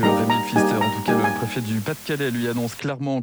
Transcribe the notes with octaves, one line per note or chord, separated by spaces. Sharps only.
G3 A#3 D#4 G4 A#5
A#5
G3 A#3 D#4 G4 G#5
A#5
G3 A#3 D#4 G4 G#5
G#5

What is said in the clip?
Rémi Pfister. En tout cas, le préfet du Pas-de-Calais lui annonce clairement